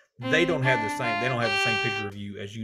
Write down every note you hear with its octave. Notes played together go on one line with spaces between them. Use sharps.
C4
D4
F4
G4